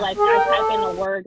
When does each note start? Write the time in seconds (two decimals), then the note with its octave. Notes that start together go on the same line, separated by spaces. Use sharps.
0.18 G#4
0.27 A#4
0.37 G5
0.47 D5
0.57 A4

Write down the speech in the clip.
like I type in a word